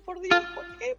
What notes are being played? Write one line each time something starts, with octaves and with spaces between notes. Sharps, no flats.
F4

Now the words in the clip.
Por Dios, ¿por qué?